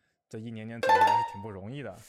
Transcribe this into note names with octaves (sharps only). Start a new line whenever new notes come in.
C5
A5
B4
A5
A#5